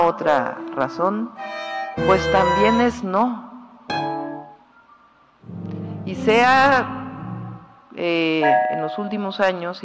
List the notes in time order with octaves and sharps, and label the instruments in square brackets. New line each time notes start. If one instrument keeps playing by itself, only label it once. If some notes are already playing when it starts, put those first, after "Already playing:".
[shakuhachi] C5
E4
[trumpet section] E4 D#5 [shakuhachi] G5
[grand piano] D#2 E3 [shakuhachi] B4 [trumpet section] C5
[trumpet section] G3 B5 [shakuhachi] C5
[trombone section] D3 E4 [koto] G#5
[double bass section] G#2 C3 D#3 F3 G3 A3
F2 D3 F#3 G3 C4 C#4
F#1 G#2 E3 G3 A3 C4
A#1 D#3 E3 F#3
[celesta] D#5 F#5 A#5 G#6 A#6 B6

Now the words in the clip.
otra razón, pues también es no. Y sea eh, en los últimos años,